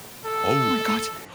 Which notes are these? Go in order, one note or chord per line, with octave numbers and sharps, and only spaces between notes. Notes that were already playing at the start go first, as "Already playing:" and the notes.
A4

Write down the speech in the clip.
Oh, oh my God,